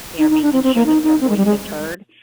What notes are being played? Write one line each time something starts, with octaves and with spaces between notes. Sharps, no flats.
D#4
D#4
D4
C4
C4
A#3
D#4
D#4
C4
G#3
G3
G#3